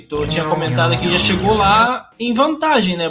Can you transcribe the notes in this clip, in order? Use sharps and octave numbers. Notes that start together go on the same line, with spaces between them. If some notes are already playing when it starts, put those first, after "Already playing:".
A1
D#3
B2
C#2
G#2
B1
D2
F#3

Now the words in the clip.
Tu tinha comentado que já chegou lá em vantagem, né?